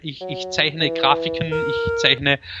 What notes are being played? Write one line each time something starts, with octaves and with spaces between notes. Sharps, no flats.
F#3
E3
A#4